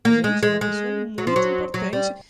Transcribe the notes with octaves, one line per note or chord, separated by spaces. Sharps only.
A#3
G#3
G#3
G#3
F#3
F3
F#3
F#3
G3